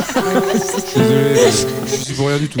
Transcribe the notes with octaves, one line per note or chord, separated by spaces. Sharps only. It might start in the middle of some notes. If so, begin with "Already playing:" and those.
F#3 G4
A#2 A3
C3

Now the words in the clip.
je suis désolé, mais je suis pour rien du tout.